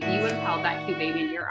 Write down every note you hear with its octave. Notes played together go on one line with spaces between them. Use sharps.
A2 D#3 E4 F#4 D5 F#5